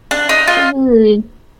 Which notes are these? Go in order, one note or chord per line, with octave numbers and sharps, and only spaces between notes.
D4
D#4
F4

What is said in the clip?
就是